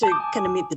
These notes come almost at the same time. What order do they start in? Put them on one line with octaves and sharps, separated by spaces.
A5 G6 D6 D#6 G#5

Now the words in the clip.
to kind of meet the